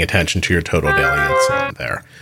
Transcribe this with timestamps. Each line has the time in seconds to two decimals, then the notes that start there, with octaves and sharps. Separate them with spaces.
0.87 G4
1.03 F5
1.16 G4
1.29 C5
1.49 C#4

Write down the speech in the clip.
attention to your total daily insulin there.